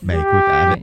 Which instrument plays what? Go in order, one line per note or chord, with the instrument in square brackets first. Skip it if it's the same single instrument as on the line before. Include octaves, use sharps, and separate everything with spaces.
[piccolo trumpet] G4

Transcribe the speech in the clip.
Ben écoute, avec, Oui.